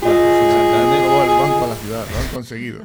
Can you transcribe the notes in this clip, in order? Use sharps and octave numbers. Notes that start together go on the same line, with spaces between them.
F4 G#4 D#5